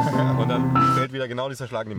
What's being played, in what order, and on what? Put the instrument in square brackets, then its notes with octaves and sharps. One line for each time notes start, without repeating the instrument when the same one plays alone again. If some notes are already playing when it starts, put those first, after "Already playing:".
Already playing: [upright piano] A5
[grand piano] C3
E2
C3
[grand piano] E3 [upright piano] E6